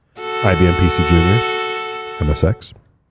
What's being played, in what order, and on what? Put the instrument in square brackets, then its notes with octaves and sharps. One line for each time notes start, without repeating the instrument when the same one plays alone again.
[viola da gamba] F#4 A4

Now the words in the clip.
IBM PC Junior, MSX,